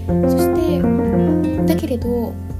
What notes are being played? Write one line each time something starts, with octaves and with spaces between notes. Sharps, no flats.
F3
C4
F4
F4
F3
A#3
A#3
F3
D#4
D#4
F3